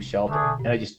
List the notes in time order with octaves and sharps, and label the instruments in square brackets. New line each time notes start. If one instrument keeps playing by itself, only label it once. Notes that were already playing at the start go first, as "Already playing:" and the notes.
Already playing: [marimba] C3
[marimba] D3 [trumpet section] A3 D4 G#4
[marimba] B2
A2